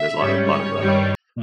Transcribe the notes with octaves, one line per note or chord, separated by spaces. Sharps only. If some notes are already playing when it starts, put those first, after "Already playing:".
Already playing: E5
G#2 G3 C#4
C#5
G2 D#3 G3